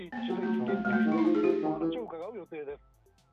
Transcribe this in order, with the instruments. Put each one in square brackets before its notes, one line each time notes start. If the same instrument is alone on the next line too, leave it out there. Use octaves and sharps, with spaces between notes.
[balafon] B3
A#3
[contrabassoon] F#3
[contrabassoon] F#3 [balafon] A3
[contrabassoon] B2
[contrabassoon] C3 [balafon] G#3
[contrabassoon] B2 [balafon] G#3
[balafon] A3
[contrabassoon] D#3
[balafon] E4
D#4
[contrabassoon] F3
[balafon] G#4
[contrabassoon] F3 [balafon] G4
[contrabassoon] D#3
E3